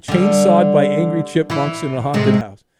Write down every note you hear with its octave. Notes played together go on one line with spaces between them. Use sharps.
D3 G3
E3 E4
A2 C3 G#3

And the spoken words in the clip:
Chainsawed by angry chipmunks in a haunted house.